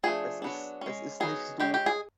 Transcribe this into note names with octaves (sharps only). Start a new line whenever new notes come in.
F3 A3 D4 G#4
F#3 B3 D4
G#3 C#4
F#3 B3 D#4 G#4
G#3 C#4 G4
G4
G#4